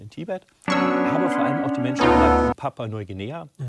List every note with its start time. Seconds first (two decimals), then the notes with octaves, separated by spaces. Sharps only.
0.68 F#3 B3 C#4 D4 C#6 E6
1.32 C6
1.99 D2 B3 C#4 D#4 F4 A4